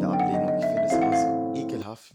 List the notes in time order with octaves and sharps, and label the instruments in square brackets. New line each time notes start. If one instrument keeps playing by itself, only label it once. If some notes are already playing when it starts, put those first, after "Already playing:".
Already playing: [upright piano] F#2 D3 F#3 B3 D#4
[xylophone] G5
F#5
D#5
D#5
E5
E5
[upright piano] A2 E3 A3 C4 [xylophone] F5
[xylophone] F#5
F5